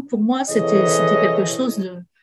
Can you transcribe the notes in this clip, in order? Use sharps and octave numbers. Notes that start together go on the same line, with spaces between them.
C3 E3 G#4 A4 C#5 D#5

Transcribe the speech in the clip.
pour moi, c'était quelque chose